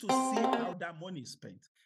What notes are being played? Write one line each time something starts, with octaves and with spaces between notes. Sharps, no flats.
C4
A#3
C4
A#3